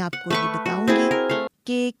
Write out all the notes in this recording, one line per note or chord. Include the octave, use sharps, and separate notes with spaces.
F#5
A3 B4 C#6
F#4
C4 E4 G#4
A#4
A3 F5